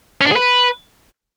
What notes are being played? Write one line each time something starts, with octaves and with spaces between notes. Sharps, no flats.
C#4
D4
G#4
B4